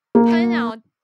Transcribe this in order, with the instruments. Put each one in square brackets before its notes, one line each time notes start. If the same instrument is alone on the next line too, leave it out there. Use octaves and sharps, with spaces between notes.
[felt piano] A#3